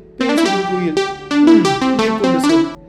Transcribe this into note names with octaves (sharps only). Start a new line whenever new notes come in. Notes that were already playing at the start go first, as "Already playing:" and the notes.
C4
D4
E4
G4
G4
D4
E4
G4
C4
A3
C4
D4
E4